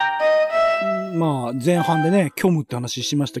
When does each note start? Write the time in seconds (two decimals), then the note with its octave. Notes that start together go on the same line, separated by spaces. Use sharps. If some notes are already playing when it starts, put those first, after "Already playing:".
Already playing: G5 A#5
0.21 D#5
0.52 E5
1.76 G5